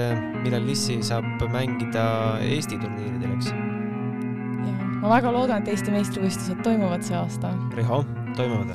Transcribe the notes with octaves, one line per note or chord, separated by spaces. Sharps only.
A#2 D#4
B2 G#3
B2
A#2
A#2
B3
A#2 A#3
A#2
A#2 B3
A#3
A#2 B3
B2 G#3
B2
A#2 G3
A#2
B2
B2
A#2 G#3
A#2
B2
B2
B2
B2
B2 G3
B2
A#2 G#3
A#2
B2 G3
B2
A#2 G3
A#2
A#2 G#3
A#2
B2
B2
B2
B2
A#2
A#2
B3
B2 A#3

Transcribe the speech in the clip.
äh, millal Lissi saab mängida Eesti turniiridel, eks? ja ma väga loodan, et Eesti meistrivõistlused toimuvad see aasta. Riho, toimuvad